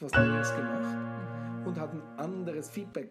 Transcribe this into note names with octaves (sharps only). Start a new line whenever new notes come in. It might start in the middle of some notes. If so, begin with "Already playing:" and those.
A#2 C#5 F#6 E7